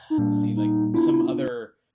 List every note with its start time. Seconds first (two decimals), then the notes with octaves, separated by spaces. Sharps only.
0.10 D#4
0.18 A#2 G3 A#3 D4
0.57 D#4
0.94 B3 D4 E4 F4